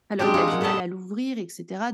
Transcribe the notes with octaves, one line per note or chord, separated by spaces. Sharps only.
G#3 C4 D4 G4
D#4 F4 G#4
A#2 F#5
A4 B4 C#5 D#5 A5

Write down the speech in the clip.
Alors il a du mal à l'ouvrir, etc.